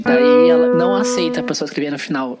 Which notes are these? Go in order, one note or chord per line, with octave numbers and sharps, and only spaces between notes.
B3